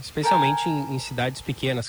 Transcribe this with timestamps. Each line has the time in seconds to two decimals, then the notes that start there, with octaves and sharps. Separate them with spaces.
0.23 A4 A#4 G5 G#5